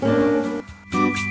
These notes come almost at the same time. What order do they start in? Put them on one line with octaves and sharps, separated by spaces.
C#4 A#3 D4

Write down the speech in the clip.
Thank you.